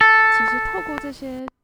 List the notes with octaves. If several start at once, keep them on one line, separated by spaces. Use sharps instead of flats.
A4